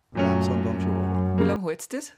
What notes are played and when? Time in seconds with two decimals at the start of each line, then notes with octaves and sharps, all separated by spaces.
0.15 F#2 A#2 F#3 A3 C#4
0.77 F#2
1.38 C#3 F#3 A#3